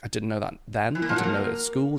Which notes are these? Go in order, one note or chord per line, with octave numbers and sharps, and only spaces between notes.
E3
A#3
F3
F#3
A#3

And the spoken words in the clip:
I didn't know that then. I didn't know it at school.